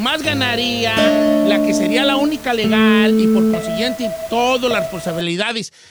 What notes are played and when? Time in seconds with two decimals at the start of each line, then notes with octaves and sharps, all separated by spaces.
0.24 G#2 F4
0.97 A3 D4 C#5 D#5 E5
2.64 A3
3.54 E5
4.71 E5